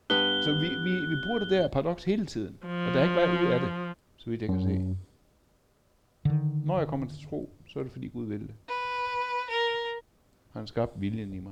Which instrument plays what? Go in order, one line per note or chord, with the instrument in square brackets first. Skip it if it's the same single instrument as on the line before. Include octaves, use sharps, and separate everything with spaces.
[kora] G2 B3 B4 [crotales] F#6 G7
[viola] F3
[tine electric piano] F#2
[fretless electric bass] D3 D#3
[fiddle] B4
A#4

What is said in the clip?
Så vi, vi, vi bruger det der paradoks hele tiden. Og der er ikke vej ud af det, så vidt jeg kan se. Når jeg kommer til tro, så er det fordi Gud vil det. Han skabte viljen i mig.